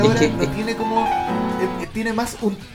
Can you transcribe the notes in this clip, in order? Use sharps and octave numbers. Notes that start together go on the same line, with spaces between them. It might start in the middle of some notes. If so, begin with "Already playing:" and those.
Already playing: F2 C#3 E3 G3 C4
A5
G#5
G5
F#5
A2 F#3 B3